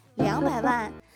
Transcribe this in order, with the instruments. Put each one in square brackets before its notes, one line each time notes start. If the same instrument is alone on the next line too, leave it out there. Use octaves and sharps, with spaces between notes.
[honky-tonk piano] D#2 D#3 A#3 F4 [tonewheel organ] C4
[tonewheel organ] C#4
C#4